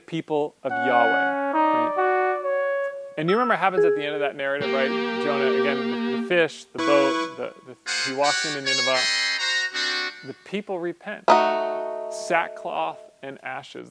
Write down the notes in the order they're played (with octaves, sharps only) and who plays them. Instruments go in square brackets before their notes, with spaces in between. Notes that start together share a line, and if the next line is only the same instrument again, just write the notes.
[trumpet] C#4 [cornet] F#5
[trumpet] D#4 [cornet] D5
[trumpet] F#4
C#5
[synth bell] E6
G#4
[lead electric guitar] A#3 [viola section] G4
[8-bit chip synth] E4 B4 C#6
[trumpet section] A#3 F4 G#4 C5 F#5
F#4 G4 C#5 F#5
C#5
C#4 A4 D#5 G5 B5 C6
F#4 C5 A#5
G3 C4 D4 F#4
[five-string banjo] A3 D#4 F#4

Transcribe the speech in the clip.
people of Yahweh, right? And you remember what happens at the end of that narrative, right? Jonah, again, the, the fish, the boat, the, the, he walks into Nineveh. The people repent. Sackcloth and ashes.